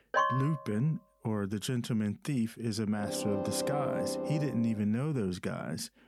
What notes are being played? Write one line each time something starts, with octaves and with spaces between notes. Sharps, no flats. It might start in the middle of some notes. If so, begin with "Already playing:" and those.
C#5 D#5 C6 C#6
E2 G3 C4 D4 C5